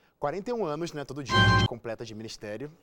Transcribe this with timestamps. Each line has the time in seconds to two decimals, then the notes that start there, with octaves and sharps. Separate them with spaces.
1.29 A#1 G#2 F#3 G5 C6